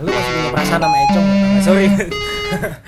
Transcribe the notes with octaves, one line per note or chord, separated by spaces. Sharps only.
F#4 B4
D3 F#3
G#5
G3
G#4